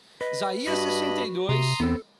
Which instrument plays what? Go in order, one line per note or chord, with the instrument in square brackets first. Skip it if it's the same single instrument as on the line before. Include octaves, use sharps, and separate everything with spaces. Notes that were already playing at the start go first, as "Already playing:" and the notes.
[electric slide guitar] B4 [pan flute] D#5
[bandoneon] G2 D#5 B5 [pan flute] F#4
[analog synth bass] C3 [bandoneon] A#5 C6 D#6
[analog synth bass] E2 [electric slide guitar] B3 C4 [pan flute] A4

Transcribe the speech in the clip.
Isaías 62,